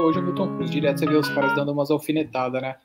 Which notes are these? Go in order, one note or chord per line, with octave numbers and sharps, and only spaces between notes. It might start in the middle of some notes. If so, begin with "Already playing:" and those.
Already playing: C#5
C#3
G#3
E3
C#3
C#3 D#5
B4
G#3
A#4